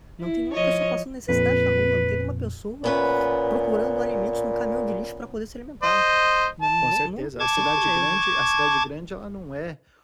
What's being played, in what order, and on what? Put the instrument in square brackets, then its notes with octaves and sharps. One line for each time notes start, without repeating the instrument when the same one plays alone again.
[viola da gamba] E4
F3 C#5 D#5
[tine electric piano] F2 A#2 [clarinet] B4
[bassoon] A#2 [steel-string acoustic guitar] B3 C#4 B4
[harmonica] C5 D#5
A5
[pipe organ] A5 C#6 D6 G#6